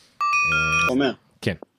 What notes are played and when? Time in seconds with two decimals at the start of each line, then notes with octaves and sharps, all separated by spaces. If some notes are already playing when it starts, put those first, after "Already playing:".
0.21 D6
0.33 D#7
0.52 F6
0.72 D#7